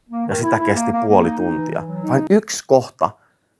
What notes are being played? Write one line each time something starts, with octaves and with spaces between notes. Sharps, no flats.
A#3
D#3
E4
E4
A#3
A#3
A#3
D#4
D#4
E3
E3
F#3
D#4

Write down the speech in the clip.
ja sitä kesti puoli tuntia. Vain yksi kohta,